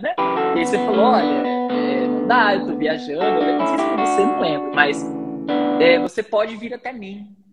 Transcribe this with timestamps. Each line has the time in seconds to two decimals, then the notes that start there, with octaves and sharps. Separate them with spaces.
0.18 F#2 C#3 E3 G4 B4
0.36 F#4 A4
0.56 B3
0.75 B3
0.94 A3 C#4
1.19 B3 D4
1.44 B3
1.69 D2 D3 B3
3.21 D2 D3 F#4 A4
3.40 D4 F#4
3.59 C#4 E4
3.78 E4 G4
3.98 D4 F#4
4.73 D2 C#3 E3
5.49 B3 D4